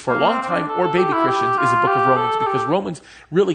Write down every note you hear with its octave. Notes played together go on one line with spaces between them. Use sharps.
A#3
C4
C4
D4
A4
A4
G4
E4
G4
F4
G4
A4
A4
G4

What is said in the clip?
for a long time or baby Christians is the book of Romans because Romans really